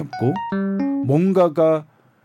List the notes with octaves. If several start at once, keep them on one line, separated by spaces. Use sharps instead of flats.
F#5
A#5
G3
C#4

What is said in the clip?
없고 뭔가가